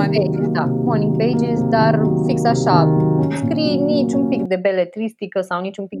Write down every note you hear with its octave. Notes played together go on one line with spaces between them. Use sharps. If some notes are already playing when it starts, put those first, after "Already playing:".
Already playing: C3 D#3 A#3
F#3
A#3
C3
D#3
F#3
A#3
C3
D#3
F#3
A#3
C3
D#3
F#3
C#4
A#2
F#3
A#3
C#4